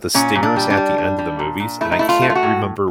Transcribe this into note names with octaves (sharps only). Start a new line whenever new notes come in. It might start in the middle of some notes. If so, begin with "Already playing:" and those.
A#2 C#4
A#2
D4
G3
D4
G3
G3
G3
A#2
A#2
A3 E4
D#4
A3 E4
F4
A3
F4
F#4
A2